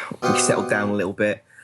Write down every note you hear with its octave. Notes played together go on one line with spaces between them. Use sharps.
B2 F4 G4 C5 F#5 D#6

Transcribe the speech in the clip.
we settled down a little bit.